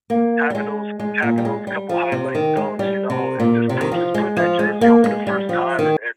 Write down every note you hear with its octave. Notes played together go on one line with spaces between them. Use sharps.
A#3
G3
G#3
G#3
A#2
G3
G#3
G3
F3
C3
D#3
G#3
G3
C3
A#2
C3
D#3
F3
G#3
F3
G#3
A#3
G#3
G3
F3
D#3